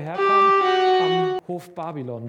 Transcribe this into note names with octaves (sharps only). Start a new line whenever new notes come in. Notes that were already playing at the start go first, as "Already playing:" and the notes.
G4
F#4